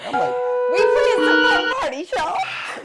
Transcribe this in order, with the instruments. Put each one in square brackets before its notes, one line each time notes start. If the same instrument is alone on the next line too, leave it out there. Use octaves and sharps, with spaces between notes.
[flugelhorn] B4 [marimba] F#5 G#5 F6
[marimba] G#4 A4 A#5
[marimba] D#4 [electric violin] A#4 F#6